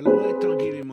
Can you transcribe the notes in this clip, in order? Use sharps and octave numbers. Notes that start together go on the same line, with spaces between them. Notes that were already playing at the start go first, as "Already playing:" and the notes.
C4 G#4 B4